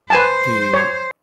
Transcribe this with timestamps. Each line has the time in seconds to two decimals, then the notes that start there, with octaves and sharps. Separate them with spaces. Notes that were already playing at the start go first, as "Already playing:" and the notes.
0.10 B4 C5 G#5 A5
0.74 C#5